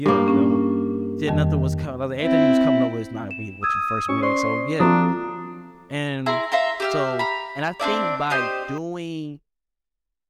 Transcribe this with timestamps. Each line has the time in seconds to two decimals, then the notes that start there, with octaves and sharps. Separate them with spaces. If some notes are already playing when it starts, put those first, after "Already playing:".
0.06 G2 A#3
0.28 C#4
1.27 F2 D#3 G3
2.21 C4 E4
3.31 E7
3.63 D#6 E6 G#6
4.09 C#4 C#6
4.23 C5 D5 C6 C#6
4.80 F3 C4 D4 F4 A4 A#5 D#6
6.26 E4 G#4 A#5 C6
6.52 E5 F5 A#5 C6
6.80 G4 E5 F6
7.19 A#5 B5
7.80 C4 D4 E4 D5
8.30 G4 C5 D#5